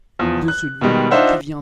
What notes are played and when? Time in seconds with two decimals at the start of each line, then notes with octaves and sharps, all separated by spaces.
0.19 E2 F3
0.48 F#6
0.81 B2 D#3 G3 G#3
1.11 D4 D#4 F4 C5 E5 F#5